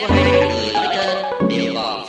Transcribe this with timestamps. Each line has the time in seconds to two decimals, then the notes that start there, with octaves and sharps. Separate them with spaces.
0.09 F2 C#3 G#3 B3 D4 B4
0.17 C#5
0.26 B4
0.34 C#5
0.42 A5
0.75 G#5
0.82 F#5
0.90 F5
0.99 D5
1.08 C#5
1.15 D5
1.24 G#5
1.32 B4
1.40 D3 F#3 A3 C#4 C#5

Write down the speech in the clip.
của hai hạng người nói trên đều còn